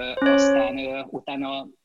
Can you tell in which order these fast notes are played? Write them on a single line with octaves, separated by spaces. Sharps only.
C5 C#4 C#5